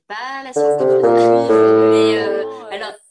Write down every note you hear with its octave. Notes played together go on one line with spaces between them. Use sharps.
D3
C3
A#2
A2